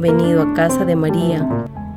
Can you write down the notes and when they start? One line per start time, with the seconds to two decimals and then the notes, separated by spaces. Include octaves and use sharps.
0.08 A#3
0.24 D4
0.38 D4
0.69 C4
0.85 C4
1.10 G3
1.20 E3
1.30 D3
1.40 C3
1.50 A#2